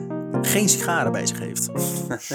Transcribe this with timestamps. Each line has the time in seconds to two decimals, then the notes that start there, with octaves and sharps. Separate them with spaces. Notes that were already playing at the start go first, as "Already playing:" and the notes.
Already playing: C3 F3 A#3 G4
0.10 D#4
0.34 C3 G3 A#3 F4
0.57 G4
0.81 A#4
1.05 A#2 F3 A#3
1.69 C#5
1.75 C#3 F3 G#3 C5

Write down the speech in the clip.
geen sigaren bij zich heeft.